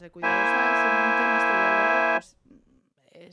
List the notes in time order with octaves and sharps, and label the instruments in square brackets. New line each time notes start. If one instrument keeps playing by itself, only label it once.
[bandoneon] A#3 E4 C5 E5 G#5